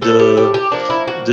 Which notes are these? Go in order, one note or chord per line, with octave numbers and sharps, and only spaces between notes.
A2 F3 A3 A4
G4
G4
G4
F3 A#3 D4
E4
F#4